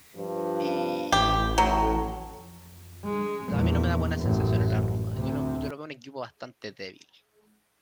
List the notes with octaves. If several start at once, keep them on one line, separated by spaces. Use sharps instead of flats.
G2 F3
A1 G4
A2 F#3
G#3
A#1 E2
A1 F#2
D2 C3